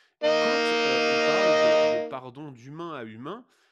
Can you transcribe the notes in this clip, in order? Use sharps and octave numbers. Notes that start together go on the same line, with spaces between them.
A#3 D#4 D#5